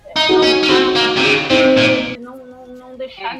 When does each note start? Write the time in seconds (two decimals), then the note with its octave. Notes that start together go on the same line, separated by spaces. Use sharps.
0.16 D#4
0.29 D#4 F#4
0.42 C#4
0.63 C#4
0.69 C4 D#4 F#4
0.96 A#3
1.17 C3
1.23 C#3
1.50 C3 C4 D#4
1.77 A#2